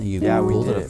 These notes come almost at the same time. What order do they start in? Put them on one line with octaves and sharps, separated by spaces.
D#4 F#4 F#3